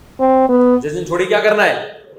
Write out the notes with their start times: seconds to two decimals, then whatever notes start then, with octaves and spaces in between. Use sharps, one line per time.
0.20 C4
0.49 B3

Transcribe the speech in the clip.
جس دن چھوڑی کیا کرنا ہے؟